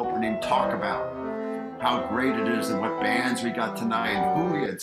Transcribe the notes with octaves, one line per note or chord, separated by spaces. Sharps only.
E2 F#4
E2
E5
E2
G3 D#5
D#5
E3 C5
C3 C5
E2 D#5
C3
A3
C4
E2
E2
E2 E5
C4
C4
A3
C4
E3
E4
E3
C4 F#5
E4
E3
E3
G3
F#2
F#2
G3
G5
F#2 F#5
G3 G5
E3